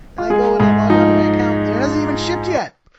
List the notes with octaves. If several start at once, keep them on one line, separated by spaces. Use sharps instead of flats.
F4
G#3 G#4
G#2 G#4
F3 D#4